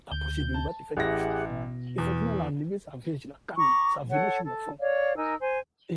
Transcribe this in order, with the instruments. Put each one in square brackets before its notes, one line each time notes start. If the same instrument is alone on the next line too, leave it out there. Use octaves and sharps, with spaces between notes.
[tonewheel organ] D2 G6
[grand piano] A5
[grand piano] A1 E4 A#6 [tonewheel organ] G4 G#4 F#5
[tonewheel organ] B2
[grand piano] E2
[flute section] A#5 C#6 D6
A4 C#5 F#5
A4
C#5 D5 F5
D#4 A#4 G#5 E6
C5 G#5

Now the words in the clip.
t'approcher de lui, il va te faire quelque chose. Effectivement, il a enlevé sa veste, la canne, ça venait sur mon front. Et